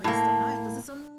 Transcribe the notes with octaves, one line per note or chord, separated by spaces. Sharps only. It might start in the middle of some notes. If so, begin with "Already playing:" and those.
A2 A#3